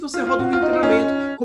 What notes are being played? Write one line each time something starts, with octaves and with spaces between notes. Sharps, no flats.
F4
F4
F#4
F4
D#4
D#4
C#4